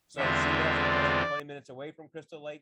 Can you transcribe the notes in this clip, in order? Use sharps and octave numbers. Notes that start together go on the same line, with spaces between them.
E2 D3 G#3 C4 F4 E5
D5